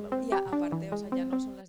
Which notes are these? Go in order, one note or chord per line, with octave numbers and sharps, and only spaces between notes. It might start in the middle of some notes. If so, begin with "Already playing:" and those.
Already playing: G#3
C4
G4
D4
E3
G#3
C4
C4